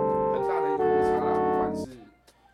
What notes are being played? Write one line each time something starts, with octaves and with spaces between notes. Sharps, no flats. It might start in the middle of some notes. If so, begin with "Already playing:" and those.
Already playing: D2 C3 G3 A4 C5
G4 A#4
F#2 D3 A3 D#4 F#4 A4
F#4 A4